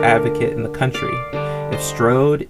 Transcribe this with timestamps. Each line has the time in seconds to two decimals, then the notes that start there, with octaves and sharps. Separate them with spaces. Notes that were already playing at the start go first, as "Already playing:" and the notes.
Already playing: D3 A3 D4 A#4 D5
0.94 D5 F5
1.33 D3 G3 D4
1.72 C5 D#5